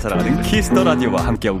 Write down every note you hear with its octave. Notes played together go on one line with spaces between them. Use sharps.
A2 F3
E2 B2